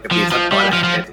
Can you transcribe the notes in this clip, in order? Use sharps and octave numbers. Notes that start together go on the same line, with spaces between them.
F3
F3
G3
F3
F3